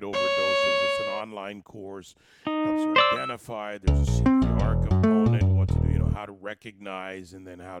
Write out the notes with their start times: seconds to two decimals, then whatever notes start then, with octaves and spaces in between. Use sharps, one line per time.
0.13 C#5
2.47 D#4
2.96 C5 D5 E6
3.16 E6
3.87 C#2
4.07 A#1
4.26 C4
4.42 A#1
4.59 E1
4.91 F#2
5.03 A3
5.26 A#2
5.41 F#2
5.68 D#1